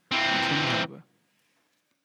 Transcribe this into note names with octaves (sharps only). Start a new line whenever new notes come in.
E3 C4